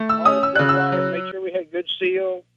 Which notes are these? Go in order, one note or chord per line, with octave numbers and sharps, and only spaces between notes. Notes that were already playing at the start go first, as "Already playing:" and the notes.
Already playing: A3
E6
C#4 D#6
E6
C#3 F#6
E6
F#3